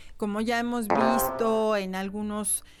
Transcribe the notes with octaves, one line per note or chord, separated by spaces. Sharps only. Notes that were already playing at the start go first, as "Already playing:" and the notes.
F2
C#3
C3